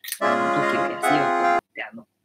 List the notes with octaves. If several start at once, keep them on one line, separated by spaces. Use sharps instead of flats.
G#3 C#4 F4 G#4 D5 E5
D#5 F5
C4 F4 G#4 E5 F#5
F5 G5